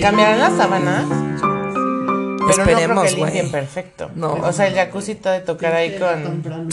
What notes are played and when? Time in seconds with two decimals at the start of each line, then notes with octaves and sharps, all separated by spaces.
0.13 A3 C6
0.47 F3
0.79 D3
1.10 D2
1.43 G3 D6
1.75 C4 D#6
2.08 G3 D6
2.40 G3 C6